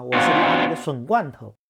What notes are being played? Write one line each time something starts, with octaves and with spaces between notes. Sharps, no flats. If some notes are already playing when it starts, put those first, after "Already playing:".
B3 C4 D4 F4 F#4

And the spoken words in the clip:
我是拉那个笋罐头